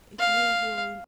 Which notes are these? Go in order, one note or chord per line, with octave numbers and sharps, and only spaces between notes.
F5